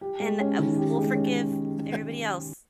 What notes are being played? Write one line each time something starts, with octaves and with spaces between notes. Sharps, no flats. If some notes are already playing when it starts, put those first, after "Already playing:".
G4
G#3
C#4
D#3
G4
G#3
C#4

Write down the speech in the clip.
and uh, we'll forgive everybody else.